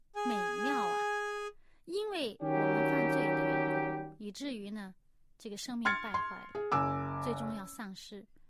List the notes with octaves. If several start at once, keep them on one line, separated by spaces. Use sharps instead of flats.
G#4 G#5
D#3 F#3 G3 C#4 G4
C6 F6 G#6 A6 C#7
C6
G#4
F#1 G#5 D6 E6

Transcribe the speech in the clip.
美妙啊！因为我们犯罪的缘故，以至于呢，这个生命败坏了，最终要丧失，